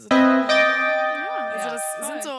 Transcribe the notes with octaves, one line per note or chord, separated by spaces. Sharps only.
C4 B4 D#5 E5 G#5
D#5 G5 D6 A6